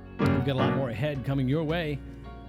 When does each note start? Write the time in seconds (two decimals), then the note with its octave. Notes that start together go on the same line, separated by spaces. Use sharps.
0.19 F#2 C#3 G3 A#3
0.58 B2 F#3 A#3 D4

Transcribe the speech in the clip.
We've got a lot more ahead coming your way.